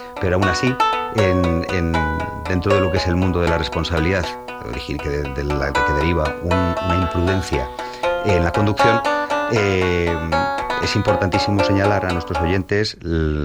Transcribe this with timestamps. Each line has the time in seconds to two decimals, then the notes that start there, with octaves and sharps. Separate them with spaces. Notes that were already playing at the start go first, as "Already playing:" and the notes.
Already playing: B3
0.16 D3
0.42 B3 F#4
0.67 B3
0.80 A4
0.93 B3
1.18 F#3 C#5
1.44 B3
1.69 B3
1.94 G#3 B4
2.20 G#3
2.45 D3
2.70 B3 C#5
2.96 G#3
3.22 B3
3.47 B2
3.72 B3
3.97 B3
4.23 B2
4.48 B3
4.73 B3
4.99 B3
5.25 B3
5.50 D3
5.75 D3 B4
6.01 D3
6.25 B3
6.51 A3 B4
6.77 A3
6.90 A4
7.02 B2
7.27 B2 F#4
7.53 B2
7.79 B2
8.03 F3 F4
8.29 F3
8.54 C#3
8.79 C#3 C#4
9.05 B3 D4
9.30 C#3 D4
9.56 B3 F4
9.81 B2 F#4
10.07 B2 D4
10.32 F#3 C#4
10.58 B2
10.70 B3
10.83 B3
11.08 F3 C#4
11.33 D3 C#4
11.59 F3 D4
11.84 D3 C#4
12.10 D3 B3
12.35 D3 C#4